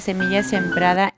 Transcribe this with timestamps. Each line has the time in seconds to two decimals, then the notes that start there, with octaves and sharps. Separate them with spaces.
0.20 C3 G6
0.38 G#6
0.55 E3 A3 G6
0.72 F#6